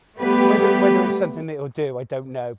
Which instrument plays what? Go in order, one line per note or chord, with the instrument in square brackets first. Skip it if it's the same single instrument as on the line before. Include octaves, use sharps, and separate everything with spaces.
[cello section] G3 A3 B3 G4 B4